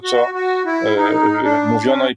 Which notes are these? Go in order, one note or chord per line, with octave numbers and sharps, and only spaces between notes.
F#4
F#4
E4
D#4
D4
D4
C#4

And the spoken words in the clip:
co y, y, mówiono i